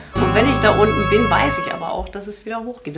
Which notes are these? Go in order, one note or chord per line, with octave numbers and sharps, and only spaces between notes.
G#1 G3 B3 C4 C#5 C#6 E6